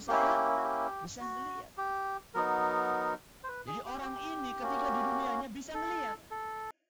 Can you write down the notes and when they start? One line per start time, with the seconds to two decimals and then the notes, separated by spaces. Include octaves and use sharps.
0.08 A#3 C#4 E4 G4
0.56 F#4
0.65 G4
1.21 F#4
1.77 G4
2.34 F#3 B3 D#4 A#4
3.44 C5
3.48 B4
3.67 G#4
3.86 G4
4.00 F#4
4.04 G4
4.61 A#3 C#4 F#4
5.74 A4
6.31 A4